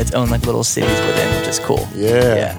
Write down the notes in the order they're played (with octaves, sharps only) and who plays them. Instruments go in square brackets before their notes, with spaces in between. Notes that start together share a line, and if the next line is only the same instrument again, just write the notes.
[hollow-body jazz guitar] A2 A3 [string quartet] E4 E5 A5 [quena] B4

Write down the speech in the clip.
its own like little cities within, which is cool. Yeah, Yeah.